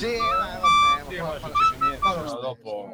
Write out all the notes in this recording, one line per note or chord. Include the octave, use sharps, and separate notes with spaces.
D6
E6
D6
D6
E6
E6
D6